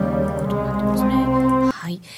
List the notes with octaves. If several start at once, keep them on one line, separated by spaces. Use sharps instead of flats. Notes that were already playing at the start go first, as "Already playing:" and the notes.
Already playing: D#2 C#3 G3
C2 C3 G#3
C4